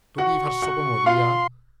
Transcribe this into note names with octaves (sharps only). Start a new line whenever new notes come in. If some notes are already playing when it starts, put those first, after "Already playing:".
F#4 F#5 C#6
F#4 F#5
F4 F5 C6